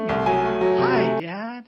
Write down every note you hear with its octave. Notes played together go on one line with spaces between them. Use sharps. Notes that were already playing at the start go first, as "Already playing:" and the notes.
Already playing: A3
C2
F#3 G#5
A3
F#3
C3
A3